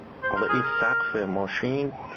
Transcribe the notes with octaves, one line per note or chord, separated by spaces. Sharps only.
C5
A#4
G#4
A#4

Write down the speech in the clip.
حالا این سقف ماشین